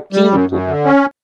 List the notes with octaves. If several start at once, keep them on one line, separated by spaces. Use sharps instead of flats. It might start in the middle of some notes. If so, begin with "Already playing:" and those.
G3
F#2
F#2
D3
C#4